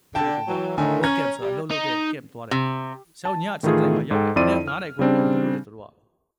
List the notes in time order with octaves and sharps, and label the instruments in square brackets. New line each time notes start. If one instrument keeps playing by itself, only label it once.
[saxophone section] D3 [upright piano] G5 A5
[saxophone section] E3 F#3
[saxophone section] A2 D#3 [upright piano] D3 G#5
[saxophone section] C#4 [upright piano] A#5 G#6
[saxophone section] G3
[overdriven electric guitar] D#4
[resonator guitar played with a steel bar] C3
[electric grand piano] A5
A2 D#3 E3 A3 F4 G#4
G#2 A4 G5
F2 C4 E4 D5 C6 D#7
F6
C#3 G3 C4 D4